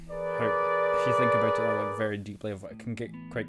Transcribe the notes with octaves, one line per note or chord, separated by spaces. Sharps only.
G#4 A#4 B4 D5